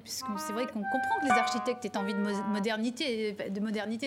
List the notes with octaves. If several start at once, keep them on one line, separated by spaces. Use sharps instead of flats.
C4
D#4
G5
G#3 F#5 D6
A#4
G3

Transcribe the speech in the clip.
Parce que c'est vrai qu'on comprend que les architectes aient envie de modernité, de modernité,